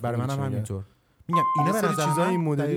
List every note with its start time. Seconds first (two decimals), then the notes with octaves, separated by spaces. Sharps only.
1.33 C6
1.59 F#5
1.84 D#6
2.04 A#5